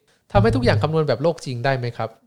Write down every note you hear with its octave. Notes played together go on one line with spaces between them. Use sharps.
A2
A2
G#2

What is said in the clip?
ทำให้ทุกอย่างคำนวณแบบโลกจริงได้ไหมครับ